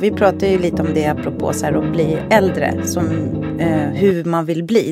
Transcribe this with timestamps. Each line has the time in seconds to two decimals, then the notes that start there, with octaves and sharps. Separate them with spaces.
0.09 F#2 D#3 F#3
0.41 D#2 D#3 G#3
0.73 F#2 D#3 F#3
1.06 E1 E2 C3
1.37 F#2 D#3 A3 D#4
1.70 D#2 D#3 G#3 C4 D#4
2.01 C#2 C#3 F#3
2.34 F#2 C#3 F#3 A3 C4
2.66 F#2 E3 G#3 C4
2.98 G#1 G#2 F#3 C4 E4
3.30 D#2 D#3 A3 C4
3.62 G#2 E3 G#3 C4 D#4
3.94 C#3 G#3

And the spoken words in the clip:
Vi pratar ju lite om det apropå så här, att bli äldre. Som, eh, hur man vill bli.